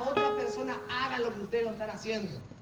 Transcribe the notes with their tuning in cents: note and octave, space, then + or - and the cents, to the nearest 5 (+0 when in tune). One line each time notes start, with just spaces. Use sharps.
G#4 +15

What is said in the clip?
otras personas hagan lo que ustedes no están haciendo.